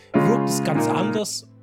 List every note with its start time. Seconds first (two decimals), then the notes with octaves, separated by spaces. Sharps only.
0.14 C#3 G#3 C#4 F4
0.75 A#2 A#3 D#4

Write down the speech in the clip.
wirkt es ganz anders